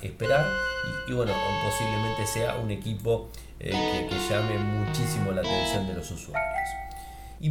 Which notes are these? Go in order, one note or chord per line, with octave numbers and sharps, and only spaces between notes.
C5 F#6
A4 C#5
D#4 A4 B4 F#5
F4 F#4
D#3
A#3 E4 G#5
E5 F5 A5 F6 C#7
F#5 G5 B6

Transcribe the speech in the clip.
esperar y, bueno, posiblemente sea un equipo eh, que llame muchísimo la atención de los usuarios. Y